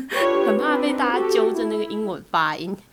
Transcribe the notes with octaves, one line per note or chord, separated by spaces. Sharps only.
D4 F4 G4 A4 B4 C#5
C4 D4 D#4 B4
F#4 G4 A4
E4